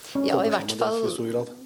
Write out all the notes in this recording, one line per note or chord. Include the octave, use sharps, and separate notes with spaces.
C#4